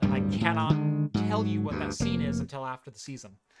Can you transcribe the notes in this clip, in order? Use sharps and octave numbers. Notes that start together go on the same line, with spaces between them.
D1 D2 G2 G3
A2
D3 D#3 G#3
G#2 F#3
D2 G2
F1 A#3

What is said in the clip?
And I cannot tell you what that scene is until after the season,